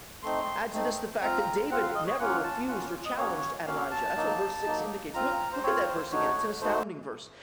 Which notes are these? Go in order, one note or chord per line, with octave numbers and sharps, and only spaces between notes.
A3 C4 D#4 C6
A3 C4 D#4
C4 F4 A#5
C4 F4 F#5
F5
D#5
C#5
A#3 C#4 F4 F#5
A5
A#3 C#4 F4 F#5
D#5
A#3 C#4 F#4 C#5
A#3 C#4 F#4 F5
A5
F#3 A#3 D#4
F#3 A#3 D#4
C4 F4 A#5
C5
C4 F4 C#5
C5
A3 D#4 F#4 C#5
A3 D#4 F#4 C5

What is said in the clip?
Add to this the fact that David never refused or challenged Adonijah. That's what verse 6 indicates. Look, look at that verse again. It's an astounding verse.